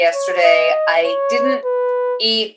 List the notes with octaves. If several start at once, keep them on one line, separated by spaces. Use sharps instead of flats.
C#5
D#5
C#5
B4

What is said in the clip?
yesterday. I didn't eat